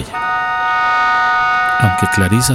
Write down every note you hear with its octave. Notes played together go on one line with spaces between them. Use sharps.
F#5 A#5 D#6